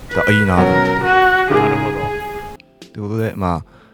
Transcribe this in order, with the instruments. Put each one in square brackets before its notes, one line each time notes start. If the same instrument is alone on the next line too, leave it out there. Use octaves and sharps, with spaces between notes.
[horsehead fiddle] B4
[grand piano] B2 F#3 C#4 F#4 [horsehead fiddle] A#4
[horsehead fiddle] F#4
[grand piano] C#3 G#3 D#4 A#4 [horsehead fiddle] G#4
[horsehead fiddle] G#4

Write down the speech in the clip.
だあいいなと思って。なるほど。ということでまあ